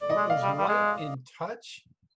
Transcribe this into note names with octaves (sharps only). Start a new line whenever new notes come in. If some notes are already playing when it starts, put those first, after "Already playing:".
Already playing: D5
D#5
G#3
F5
G3
G3
G#3